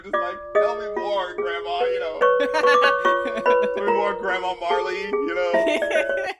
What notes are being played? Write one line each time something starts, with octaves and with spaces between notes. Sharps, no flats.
F4 D5 D6
G#4 D#5 D#6
F4
G#4
B4
B4 C#5 C#6
B4 C#6
D6
C#5 C#6
F4 C#5 C#6
B4 C#5 B5
F4 A#4 A#5
F4
G#4 A4 A5
G#4
E4 F4 E5
D5
C#5
C#5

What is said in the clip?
just like, tell me more, Grandma. You know, tell me more, Grandma Marley. You know.